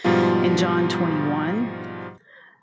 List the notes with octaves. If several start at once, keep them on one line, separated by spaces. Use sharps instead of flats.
G#2 B2 F3 G3 F4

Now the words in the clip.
In John 21,